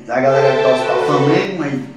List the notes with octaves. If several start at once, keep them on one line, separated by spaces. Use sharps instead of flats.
A4 C5 E5 G5 A5
F#4 A4 B4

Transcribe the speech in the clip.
A galera torce pra Flamengo, mas